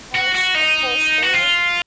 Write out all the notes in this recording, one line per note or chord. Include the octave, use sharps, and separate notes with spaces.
F#4
F#4
D#4
F#4
F4